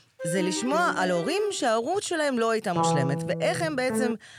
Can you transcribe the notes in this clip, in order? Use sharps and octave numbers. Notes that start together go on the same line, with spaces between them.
C5
D#4
G4
F#3
D4
E5
G4
E3
A3